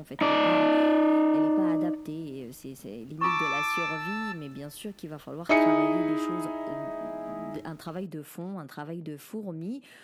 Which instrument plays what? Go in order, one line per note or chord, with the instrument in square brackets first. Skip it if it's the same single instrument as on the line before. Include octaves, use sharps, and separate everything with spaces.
[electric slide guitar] D#4 D5
[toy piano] F4 C#6 [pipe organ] A5 E6 [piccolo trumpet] D6
[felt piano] D#4 E4 G#4 D#6 C#7